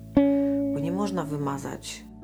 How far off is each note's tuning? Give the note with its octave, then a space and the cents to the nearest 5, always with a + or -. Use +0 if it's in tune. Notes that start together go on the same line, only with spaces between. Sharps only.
C#4 +15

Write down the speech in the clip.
bo nie można wymazać